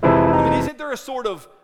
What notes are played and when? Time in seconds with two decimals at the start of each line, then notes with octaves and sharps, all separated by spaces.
0.03 F2 C3 E3 G#3 E4
0.26 E4
0.33 D#4